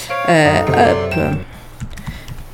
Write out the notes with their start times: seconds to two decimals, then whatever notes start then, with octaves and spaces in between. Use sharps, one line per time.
0.10 C5 C#5 F5 D7
0.44 F#2 A2 D#4 G#4 A4
0.67 C3
0.83 D5 C6
1.12 G5 E7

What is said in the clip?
hop.